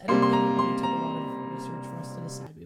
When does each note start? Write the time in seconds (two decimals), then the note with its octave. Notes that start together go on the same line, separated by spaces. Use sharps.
0.08 C3 G3 A#3 C6
0.22 C6
0.33 A#5
0.59 C6
0.83 A#5